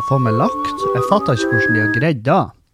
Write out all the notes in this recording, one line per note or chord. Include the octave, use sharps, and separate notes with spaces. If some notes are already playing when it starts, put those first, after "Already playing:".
Already playing: C#6
A4 C5
D4
G4 B4
D#6
C#4 D6
D#6
E4 G4 C5 G6
G#6
D#4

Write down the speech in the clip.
og få meg lagt. Jeg fatter ikke hvordan de har greid det.